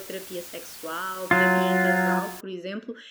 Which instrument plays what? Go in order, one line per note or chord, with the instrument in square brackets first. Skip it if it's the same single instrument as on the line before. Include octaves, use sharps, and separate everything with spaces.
[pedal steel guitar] F#3 F4